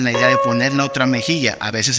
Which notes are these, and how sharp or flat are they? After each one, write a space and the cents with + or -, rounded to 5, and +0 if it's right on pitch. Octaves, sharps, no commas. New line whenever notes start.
C#5 -15